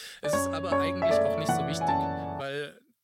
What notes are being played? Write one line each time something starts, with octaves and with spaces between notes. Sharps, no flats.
D5
F#2 C#5
F#2 C#5
E5
A3 D5
E3 F#5
G#5
F#2 A5